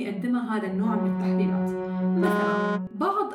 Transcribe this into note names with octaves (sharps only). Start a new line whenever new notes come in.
F#3
G#3